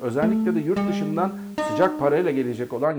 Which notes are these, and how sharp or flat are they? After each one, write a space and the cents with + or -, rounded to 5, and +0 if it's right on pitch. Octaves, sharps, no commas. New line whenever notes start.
A3 +0
G3 +45
D#4 -35